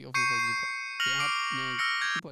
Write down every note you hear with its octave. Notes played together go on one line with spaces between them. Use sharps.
C#6 G6 C7 C#7 D#7
C7
F6 A#6 C#7 F7 F#7
D6 C7 D7
E6 F6 A#6 C#7
G6 G#6